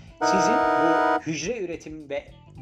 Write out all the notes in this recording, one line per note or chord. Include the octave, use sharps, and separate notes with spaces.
D#4 E4 A#4 B4 F#5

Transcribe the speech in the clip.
sizin bu hücre üretim ve